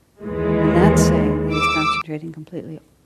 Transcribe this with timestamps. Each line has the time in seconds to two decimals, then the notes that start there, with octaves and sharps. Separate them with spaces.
0.21 D#2 E3 G#3
1.52 D6 E6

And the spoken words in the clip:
And that's saying that he's concentrating completely